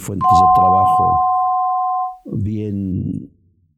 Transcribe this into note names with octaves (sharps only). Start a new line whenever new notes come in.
F#5 C6